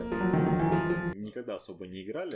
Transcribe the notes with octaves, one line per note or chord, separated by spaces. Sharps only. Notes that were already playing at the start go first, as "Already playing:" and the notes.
Already playing: A#3
F3
F#3
D#3
D#3
E3
F3
F3